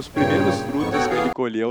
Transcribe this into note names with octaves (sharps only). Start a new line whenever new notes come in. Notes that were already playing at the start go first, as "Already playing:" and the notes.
G2 A#2 C#3 C#5 G5
F2 G#2 B3 C#6
B3 F#4 A4 C#5 F#5 G5
E3 B3 G#4 F5